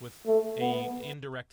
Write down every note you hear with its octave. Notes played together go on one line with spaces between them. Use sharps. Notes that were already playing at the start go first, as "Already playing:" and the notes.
A3
B3